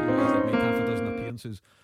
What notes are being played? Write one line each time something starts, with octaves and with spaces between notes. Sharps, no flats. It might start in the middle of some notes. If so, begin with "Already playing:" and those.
Already playing: D#4 F4 G#4
C4
C#4
D#4
C4
A#3